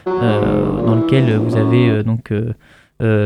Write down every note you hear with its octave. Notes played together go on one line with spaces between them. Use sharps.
F#3
G#2
G2
A#2
E3
E1
A#1
F#2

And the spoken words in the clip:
dans lequel vous avez donc